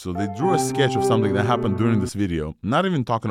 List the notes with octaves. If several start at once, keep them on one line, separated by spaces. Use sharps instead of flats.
A4 F5
C3 G5
C3 G5
G3
B2
A3
B2